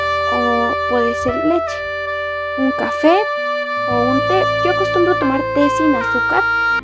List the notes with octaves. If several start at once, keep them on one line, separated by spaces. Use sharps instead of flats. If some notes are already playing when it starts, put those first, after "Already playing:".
Already playing: D5
E5
D5
D5
D5
C5
C5
A#4